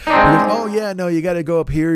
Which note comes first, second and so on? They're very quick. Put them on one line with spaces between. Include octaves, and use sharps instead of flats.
D#4 D4 C4 G#3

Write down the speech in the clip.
He goes oh yeah no you got to go up here.